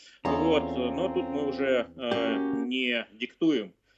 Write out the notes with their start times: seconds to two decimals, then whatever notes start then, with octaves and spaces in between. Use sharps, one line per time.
0.25 E2 C4 C#4 F4 A4 D#5 A#5
2.12 A#3 C#4 F#4 G4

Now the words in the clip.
вот, но тут мы уже э, не диктуем